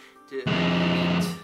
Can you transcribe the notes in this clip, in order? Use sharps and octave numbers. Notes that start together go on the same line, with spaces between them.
F2 G#3